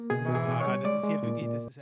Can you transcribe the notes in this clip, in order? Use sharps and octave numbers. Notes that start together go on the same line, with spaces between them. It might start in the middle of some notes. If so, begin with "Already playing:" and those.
Already playing: A#3
B2 G#4 G#5
B2
G#4 G#5
B2
C#5 C#6
G3
G#3 D5 D6
G#3
A#2
A#2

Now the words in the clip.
Mann. Ah, das ist hier wirklich, das ist ja.